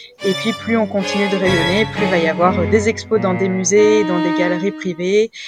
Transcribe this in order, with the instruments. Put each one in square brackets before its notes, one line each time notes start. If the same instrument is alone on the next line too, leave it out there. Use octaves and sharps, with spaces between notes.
[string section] C#3 D5 D6 A6
G2
D4 G#4 C5 C#5
G1 C#3 A5 G#6 B6
D#3 F3 F#3 D#4 G#4 A4
F#2 B2 G#3
[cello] A#2
D#4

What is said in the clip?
Et puis plus on continue de rayonner, plus va y avoir des expos dans des musées, dans des galeries privées,